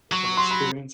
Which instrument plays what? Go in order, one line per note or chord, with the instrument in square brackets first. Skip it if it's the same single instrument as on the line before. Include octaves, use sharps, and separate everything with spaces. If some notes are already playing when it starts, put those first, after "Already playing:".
[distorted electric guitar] F#3 [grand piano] C#6
[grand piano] C#6
C6
B5